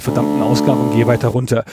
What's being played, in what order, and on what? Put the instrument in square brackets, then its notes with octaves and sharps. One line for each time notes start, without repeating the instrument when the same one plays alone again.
[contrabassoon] D2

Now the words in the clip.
verdammten Ausgang und gehe weiter runter.